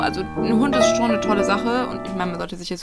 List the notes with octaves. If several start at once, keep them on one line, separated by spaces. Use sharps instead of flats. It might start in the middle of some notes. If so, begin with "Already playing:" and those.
Already playing: D#2 G5
D#3 F#3 A3
D#5
A#2 E5
D5
F#3 B3 D4
D5